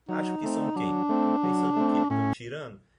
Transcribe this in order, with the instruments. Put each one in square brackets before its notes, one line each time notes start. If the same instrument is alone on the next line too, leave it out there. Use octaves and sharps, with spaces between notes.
[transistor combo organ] F#3 [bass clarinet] D#4
[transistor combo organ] A3 C4
[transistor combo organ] F#3 [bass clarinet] D4
[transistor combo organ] A3 C4
F#3
A3 C4
[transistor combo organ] A2 [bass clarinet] C#4